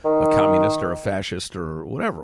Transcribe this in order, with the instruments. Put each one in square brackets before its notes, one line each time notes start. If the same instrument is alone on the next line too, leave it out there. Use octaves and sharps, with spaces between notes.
[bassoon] D#3